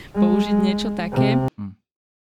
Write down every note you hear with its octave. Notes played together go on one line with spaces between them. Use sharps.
G#3
C3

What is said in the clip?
použiť niečo také. Mm.